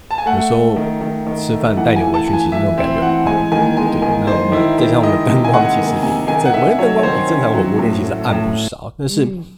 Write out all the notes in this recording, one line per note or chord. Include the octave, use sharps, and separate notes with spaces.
A5
G#5
A3 F#5
A3
D#3
D#3
D#3
A3
E3 F#5
G#5
E3
A5
E3
G#5
E3 E5
C4 E5
E3 F#5
G#3 G#5
D#3 G#5
G#3 G#5
D#3 G#5
D#3 C5
D#3 E4
D#3 E4
G#3 D#5
C3
G#5
G#3 F#5
D#3
C3 G#5
D#3 G#5
F#5
D#3 E5
F#3 C#5
C#5
D#3 C5
C#4
F#3
A2
A3
A2